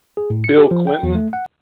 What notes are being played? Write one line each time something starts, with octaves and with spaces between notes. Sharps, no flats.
G#4
A2
C#7
G4
F3
G5
E2
A3
F#5